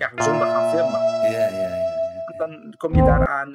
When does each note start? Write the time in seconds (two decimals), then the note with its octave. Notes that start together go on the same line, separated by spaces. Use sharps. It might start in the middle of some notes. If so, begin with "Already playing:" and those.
0.18 A#2 F4 E5
2.93 A1 D#2 E3 C4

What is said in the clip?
eigenlijk zondag gaan filmen. Ja, ja, ja. ja, ja. Dan kom je daaraan